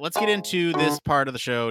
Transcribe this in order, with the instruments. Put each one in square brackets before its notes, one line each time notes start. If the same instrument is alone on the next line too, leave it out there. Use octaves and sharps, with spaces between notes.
[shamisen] F3 G#3 G#5
[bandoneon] D3 [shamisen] F#4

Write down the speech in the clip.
Let's get into this part of the show.